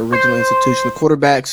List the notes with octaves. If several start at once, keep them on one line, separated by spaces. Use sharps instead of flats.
C5